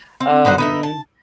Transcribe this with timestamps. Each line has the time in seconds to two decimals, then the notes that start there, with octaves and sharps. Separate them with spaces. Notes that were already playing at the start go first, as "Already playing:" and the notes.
0.20 C4
0.45 B3 D#4 C5 F#5
0.58 B3 D#4 E5
0.83 A5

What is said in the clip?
Ähm.